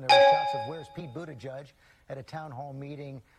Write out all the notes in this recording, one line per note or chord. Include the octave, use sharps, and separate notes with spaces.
C#5 G5 G#5